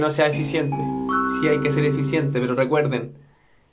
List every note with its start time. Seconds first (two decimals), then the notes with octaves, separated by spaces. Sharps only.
0.33 A1 D#7
0.72 C2 G#5
1.09 C#6 E6 F#6